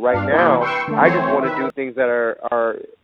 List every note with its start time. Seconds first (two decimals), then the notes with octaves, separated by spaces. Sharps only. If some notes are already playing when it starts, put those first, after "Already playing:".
0.10 G2 D4 F5
0.30 C3 E3 A#3 D4 E4
0.60 B4 G5 C6 C#6 E6
0.88 D3 A3
1.01 E3 F#3 A3 C4 C5 C#5
1.41 D#3 B4 E5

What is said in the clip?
Right now i just want to do things that are are